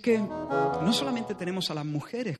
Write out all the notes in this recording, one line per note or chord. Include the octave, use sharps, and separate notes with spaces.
B2 A3
E2 D#4
C#3 E3 C#4
E2 B3
C#3 E3
B2